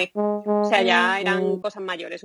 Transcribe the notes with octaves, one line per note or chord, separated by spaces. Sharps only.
G#3
G#3
A#3
F#3